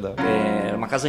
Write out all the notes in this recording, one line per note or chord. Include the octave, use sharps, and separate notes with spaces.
F#3 C#4 F4 F#4 A#4 B4